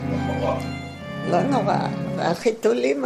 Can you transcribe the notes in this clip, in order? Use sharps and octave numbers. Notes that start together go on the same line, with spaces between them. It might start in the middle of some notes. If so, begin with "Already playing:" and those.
Already playing: F2 C#3 E3 G3 B3
G5
F5
D2 C#3 F3 G#3 D5
C#5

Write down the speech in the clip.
לא נורא. לא נורא, והחיתולים